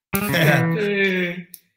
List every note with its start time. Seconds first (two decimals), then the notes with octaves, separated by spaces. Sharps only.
0.14 G3
0.21 G#3
0.29 C#3
0.36 E3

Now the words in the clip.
Este,